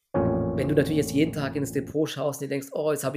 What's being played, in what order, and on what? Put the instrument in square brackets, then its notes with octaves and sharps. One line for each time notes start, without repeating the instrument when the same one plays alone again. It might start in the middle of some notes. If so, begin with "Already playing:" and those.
[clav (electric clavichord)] A1 F2 A#2 C#4 C#5